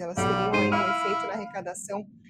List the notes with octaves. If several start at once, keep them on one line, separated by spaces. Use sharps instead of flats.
B1 G3
G#2 C5 D#7
E4 F5 B5 F6